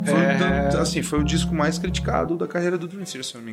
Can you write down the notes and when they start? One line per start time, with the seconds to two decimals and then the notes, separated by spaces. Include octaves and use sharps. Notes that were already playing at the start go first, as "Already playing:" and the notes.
Already playing: F3 G#3
0.49 C#2 C#3
1.18 C#2 C#3 F3
1.86 C#2 C#3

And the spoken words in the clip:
Foi, é... assim, foi o disco mais criticado da carreira do Dream Theater, se eu não me